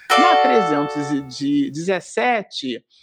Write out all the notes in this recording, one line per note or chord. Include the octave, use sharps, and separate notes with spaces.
F#4 A4 D5 F5